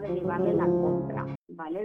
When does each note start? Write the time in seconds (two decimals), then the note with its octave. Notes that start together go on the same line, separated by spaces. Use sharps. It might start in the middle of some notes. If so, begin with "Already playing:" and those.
Already playing: D2
0.09 F3
0.24 C#3 E3 F#3 G#3
0.39 F#3
0.46 F3
0.53 D2 E3
0.61 F3
0.85 C#3 E3 G#3
1.15 C#3